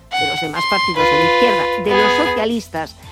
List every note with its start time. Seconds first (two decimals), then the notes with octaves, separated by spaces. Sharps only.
0.12 F#5
0.56 C6
0.96 F4 B4
1.89 B3 G#4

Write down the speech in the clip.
de los demás partidos de la izquierda. De los socialistas,